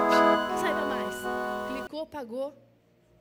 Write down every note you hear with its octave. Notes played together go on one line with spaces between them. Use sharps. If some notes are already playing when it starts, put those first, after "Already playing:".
Already playing: G#3 B3 E4 G#4
F#6
G#3 B3 F#4
G#3 B3 F#4